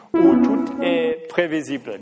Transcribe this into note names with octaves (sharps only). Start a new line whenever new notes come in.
E4
C#4
B3
C#4
C#4